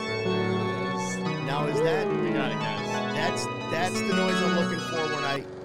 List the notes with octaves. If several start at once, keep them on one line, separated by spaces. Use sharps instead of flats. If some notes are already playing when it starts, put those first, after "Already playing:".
Already playing: A3 A5 C#6
A2
F#3
A2
F#3
B2
B2
B2
D#3 B5 D#6
D#3
A3
A3
G#3
D#3
D#3
D#3
B5
G#3 A5 C#6
B2 E5 G#5
G#3 F#5 A5
B2 G#5 B5
A2 B5 D#6
A2
A3 B5 D#6
A3
D#6
A3 C#6 E6
F#3 D#6 F#6
A3 E6 G#6
F#3
B2 E6 G#6
G#6
B2 D#6 F#6
B2 C#6 E6
B2 C#6 E6